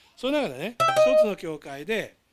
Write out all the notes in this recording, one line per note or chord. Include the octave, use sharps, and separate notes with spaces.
E5
G5
D#5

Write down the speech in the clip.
その中でね一つの教会で